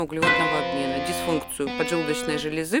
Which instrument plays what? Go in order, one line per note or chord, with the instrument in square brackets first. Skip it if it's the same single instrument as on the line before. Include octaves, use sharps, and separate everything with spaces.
[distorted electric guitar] C4 F4 [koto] B4 C5
[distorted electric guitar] B3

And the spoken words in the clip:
углеводного обмена, дисфункцию поджелудочной железы,